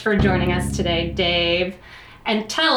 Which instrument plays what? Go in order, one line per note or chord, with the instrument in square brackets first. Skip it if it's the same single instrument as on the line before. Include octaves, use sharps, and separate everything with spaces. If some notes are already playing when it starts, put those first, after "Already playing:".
[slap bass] C#2 G2 B2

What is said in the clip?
for joining us today, Dave. And tell